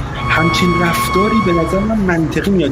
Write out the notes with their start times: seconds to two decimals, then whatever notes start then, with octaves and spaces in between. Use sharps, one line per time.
0.19 C2 A#2 C#6 D#6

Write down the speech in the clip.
همچین رفتاری به نظر من منطقی میاد.